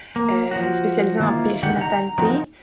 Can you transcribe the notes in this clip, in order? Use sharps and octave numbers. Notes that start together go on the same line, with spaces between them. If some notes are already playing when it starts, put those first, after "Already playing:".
A#3
F3 F#4
D#3 A#3 E4 F4
D3 D#3 G4 F#5
A#5
F3 C4 D#4 F#4 A#4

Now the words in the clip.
euh, spécialisée en périnatalité.